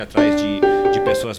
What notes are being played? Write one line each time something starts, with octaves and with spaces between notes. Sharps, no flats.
D4
G4
G4
C5